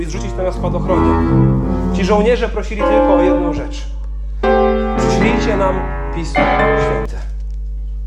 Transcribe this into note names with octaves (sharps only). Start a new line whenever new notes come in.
A#2
G1 D#2
E2 E4
C2
F2 F#3
C#4 D4 E4 C5 C#5 C6 F#7
A3 G4 C5 F#5
C3 F#3 A3 C4
E2 C#3 B6
C#2 C#4 D5 F#5 C7
C#2 A4 D#5 C6 A6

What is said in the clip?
i zrzucić to na spadochronie. Ci żołnierze prosili tylko o jedną rzecz. Przyślijcie nam Pismo Święte.